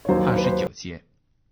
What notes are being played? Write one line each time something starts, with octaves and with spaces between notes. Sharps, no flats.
C#5
D#2 D#3 F#3 C5
C5
B4
C5